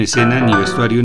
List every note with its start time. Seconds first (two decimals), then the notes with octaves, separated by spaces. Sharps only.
0.13 F#6
0.18 A1 E6 G6
0.41 A1
0.52 D6 F#6
0.64 F#3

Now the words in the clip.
escena ni vestuario